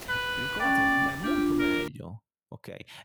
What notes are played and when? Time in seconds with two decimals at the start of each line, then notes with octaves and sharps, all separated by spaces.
0.09 B4
0.60 C#4 D5 G5
1.23 D4 F4 G4
1.59 A#4